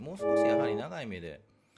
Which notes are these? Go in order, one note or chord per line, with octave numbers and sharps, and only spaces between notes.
A2 G#4 D5